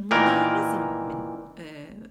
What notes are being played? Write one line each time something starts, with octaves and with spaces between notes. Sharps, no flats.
A#2 D#3 E3 A#4